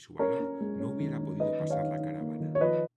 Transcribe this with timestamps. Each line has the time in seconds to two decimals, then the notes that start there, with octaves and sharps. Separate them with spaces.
0.19 C#4 A#4 C#5
0.40 C#4
0.61 G#3
0.80 C#4
1.00 D#3
1.20 C#4
1.40 D#4 B4 D#5
1.60 D#3
1.70 C#5 F5
1.80 D#4
2.00 D#4
2.20 A#3
2.40 D#3
2.55 C#5
2.61 F3 B4 D#5